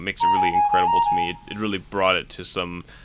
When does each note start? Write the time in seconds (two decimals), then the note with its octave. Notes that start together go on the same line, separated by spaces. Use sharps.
0.20 A#5
0.37 G#5
0.54 G#5
0.71 G#5
0.87 A#5
1.05 G#5